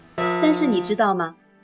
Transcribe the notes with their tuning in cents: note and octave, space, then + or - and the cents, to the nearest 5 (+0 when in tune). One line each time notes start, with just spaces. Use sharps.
F3 +25 A#4 +45 E5 -20